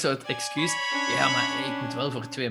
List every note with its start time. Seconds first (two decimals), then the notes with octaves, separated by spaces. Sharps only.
0.23 D5 G#5
0.58 C#5 B5
0.91 C#4 D4